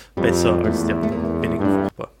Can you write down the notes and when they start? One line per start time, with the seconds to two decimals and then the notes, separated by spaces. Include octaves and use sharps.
0.17 F2 G3
0.64 E2 A3
1.03 A3
1.11 E2 A#3
1.42 A3
1.58 G2
1.65 D4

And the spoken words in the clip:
besser als die anderen. Weniger furchtbar.